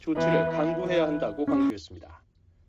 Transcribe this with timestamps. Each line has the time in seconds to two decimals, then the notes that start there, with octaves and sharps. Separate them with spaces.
0.16 E3 B3
0.50 E3
0.82 E3
1.47 C#4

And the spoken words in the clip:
조치를 강구해야 한다고 강조했습니다.